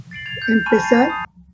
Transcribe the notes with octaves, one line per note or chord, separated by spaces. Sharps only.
A6 C7 D7 F#7
G#6 A6 F7
G6
G#5 A5 B5 C#6 F6 D#7
A6 C7 D#7 F7
D#6